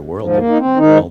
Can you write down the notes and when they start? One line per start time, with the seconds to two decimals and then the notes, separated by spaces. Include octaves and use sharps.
0.18 G#2 F3
0.37 A#3
0.49 D#4
0.58 C4
0.77 G#2 D#3 D#4